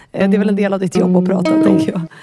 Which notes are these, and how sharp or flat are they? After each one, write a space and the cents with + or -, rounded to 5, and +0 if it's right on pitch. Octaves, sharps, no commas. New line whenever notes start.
G3 -10
F#3 -35
D#4 +30